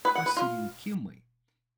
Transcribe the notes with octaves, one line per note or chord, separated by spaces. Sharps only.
B4
F#5
B4
F4